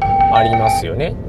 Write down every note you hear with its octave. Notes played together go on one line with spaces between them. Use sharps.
G5
G5
E5
G5
G#5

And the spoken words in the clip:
ありますよね。